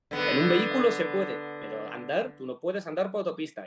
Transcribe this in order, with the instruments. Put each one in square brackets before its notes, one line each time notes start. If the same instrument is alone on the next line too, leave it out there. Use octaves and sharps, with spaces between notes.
[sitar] D3 B3